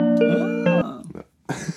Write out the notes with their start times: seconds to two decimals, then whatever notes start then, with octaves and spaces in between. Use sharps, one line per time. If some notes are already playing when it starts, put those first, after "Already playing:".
Already playing: F3 A#3 D4 D5
0.21 A#4
0.66 F3 C5